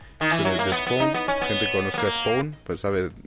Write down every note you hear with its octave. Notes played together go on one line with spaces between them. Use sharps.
D#3
E3
F#3
A#3
B3
B3
D#4
B3
C#4
B3
B3
A#3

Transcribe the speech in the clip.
este de, Spawn, gente que conozca Spawn, pues sabe